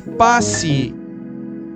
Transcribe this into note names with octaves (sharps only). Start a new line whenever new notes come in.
A#4
F#5
G#2
A6
C#3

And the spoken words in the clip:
passe